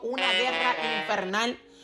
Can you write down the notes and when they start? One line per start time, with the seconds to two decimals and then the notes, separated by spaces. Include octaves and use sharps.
0.18 F#3
0.47 E3
0.78 D#3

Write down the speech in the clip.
una guerra infernal